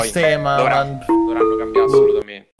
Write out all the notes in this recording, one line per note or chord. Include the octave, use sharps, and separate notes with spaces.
D#5
F5
E4
A4
G4
G#4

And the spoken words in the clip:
sistema, dovranno, ma- dovranno cambiare Boh. assolutamente.